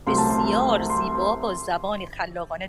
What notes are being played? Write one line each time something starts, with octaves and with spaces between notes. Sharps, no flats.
C2 C3 F#3 A3 C6
A5
C6
C6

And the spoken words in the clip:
بسیار زیبا با زبانی خلاقانه